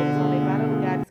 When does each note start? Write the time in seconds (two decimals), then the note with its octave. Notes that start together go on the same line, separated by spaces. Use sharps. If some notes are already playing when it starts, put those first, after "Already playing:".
Already playing: B2 D3
0.15 A3 F4 G#4
0.42 B2
0.68 A3 F4 G#4